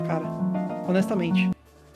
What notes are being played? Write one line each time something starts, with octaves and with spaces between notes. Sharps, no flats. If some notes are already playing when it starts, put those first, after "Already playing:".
Already playing: E3 F4 D#5 F5
C4
A3
F#3
D4 D#5 F5
A#3 D#5 F5
C#4
A3
A#3
F#3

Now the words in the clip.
cara. Honestamente.